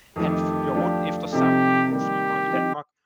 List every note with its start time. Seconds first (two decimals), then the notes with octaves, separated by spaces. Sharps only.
0.16 F2 D#3 A3 G4
0.74 F3 A3 D4 F4
1.32 C3 F3 C4 D#4 G4 A4
1.89 D#3 G3 A#3 G4
2.48 F3 C4 D#4